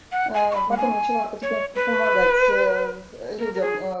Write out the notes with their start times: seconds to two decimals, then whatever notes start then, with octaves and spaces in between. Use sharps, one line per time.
0.12 F#5
0.34 G#5
0.51 C#6
0.55 B5
0.71 F#5
0.77 G#5
1.42 C#5
1.75 B4
3.39 A#4
3.54 A#4
3.61 G#4